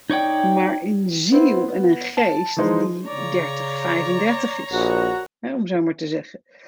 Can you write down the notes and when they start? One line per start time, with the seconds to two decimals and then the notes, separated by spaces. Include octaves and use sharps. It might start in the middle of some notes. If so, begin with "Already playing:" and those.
0.10 D#4 C#5 D5 G5
1.32 B3 C4 E4
1.68 B3
2.17 A5
2.57 E3 F3 G#3 D#4 C5
3.07 C#3 C#5 D5 A#5
4.73 A#1 F#4 F#5